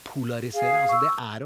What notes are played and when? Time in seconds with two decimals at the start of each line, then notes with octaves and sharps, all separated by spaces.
0.53 G#4 F5
0.89 C#6 E6